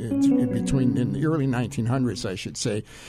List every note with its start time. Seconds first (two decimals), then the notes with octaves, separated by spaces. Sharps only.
0.11 C#4
0.31 B3
0.51 F#3
0.72 C#3
1.95 B2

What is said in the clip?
between in the early 1900s, I should say.